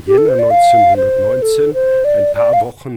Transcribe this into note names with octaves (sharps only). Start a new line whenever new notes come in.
G4
A4
C5
D5
F5
C5
A4
C5
D5
D5
F5